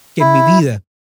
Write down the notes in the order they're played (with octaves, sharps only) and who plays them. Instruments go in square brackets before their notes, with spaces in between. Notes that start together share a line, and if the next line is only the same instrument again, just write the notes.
[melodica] E4